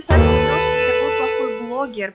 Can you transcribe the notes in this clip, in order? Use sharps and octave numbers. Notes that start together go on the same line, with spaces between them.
D#2 A4 B4